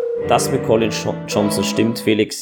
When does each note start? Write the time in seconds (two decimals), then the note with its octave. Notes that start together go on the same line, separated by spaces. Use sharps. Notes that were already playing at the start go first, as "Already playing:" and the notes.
Already playing: A#4 B4
0.18 F2 D3 G3
0.75 E3 A3 D4
1.32 D#3 G#3 C#4 E4 B4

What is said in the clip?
das mit Colin Johnson stimmt, Felix.